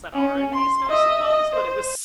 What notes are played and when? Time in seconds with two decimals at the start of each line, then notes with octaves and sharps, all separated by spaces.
0.14 C#4
0.53 C6
0.89 D#5 E5
1.25 D#5
1.56 C5